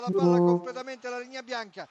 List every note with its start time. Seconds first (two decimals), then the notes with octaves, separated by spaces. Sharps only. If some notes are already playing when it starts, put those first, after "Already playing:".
0.06 F#3
0.13 G4
0.20 F3